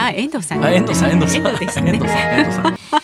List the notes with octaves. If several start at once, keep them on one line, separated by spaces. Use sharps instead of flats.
A#2 A3 E4 F#4
F2 C3 C#4 D#4 E4
A#4
E2 G#2 C#3
G#4 A#4 D#5 F5
A#2 D#3 F#3 A#3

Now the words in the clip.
あ、遠藤さん、遠藤さん、遠藤さん。遠藤です、ね、遠藤さん、遠藤さん。は